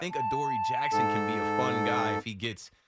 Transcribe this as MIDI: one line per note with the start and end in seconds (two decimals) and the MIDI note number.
0.11 1.70 81
0.92 2.19 44
0.92 2.19 69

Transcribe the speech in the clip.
think Adoree Jackson can be a fun guy if he gets